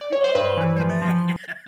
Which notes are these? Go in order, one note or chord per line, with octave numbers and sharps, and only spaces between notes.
D5
C#5
C5
G2 B4
E3
F3
F3